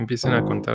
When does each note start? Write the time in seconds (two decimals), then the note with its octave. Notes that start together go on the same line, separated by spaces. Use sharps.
0.24 G#1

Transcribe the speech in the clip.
empiecen a contar